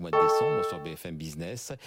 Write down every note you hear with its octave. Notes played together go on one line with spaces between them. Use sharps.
A4 D#5 G5 C#6